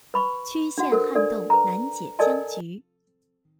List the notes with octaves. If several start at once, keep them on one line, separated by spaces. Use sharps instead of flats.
B4 B5 C#6
D4 F#4 F#5
F#4 A4 A#4 C5
D4 A4 D5
B4 A#5
A4 A#4 D5 D#5 G#5 A5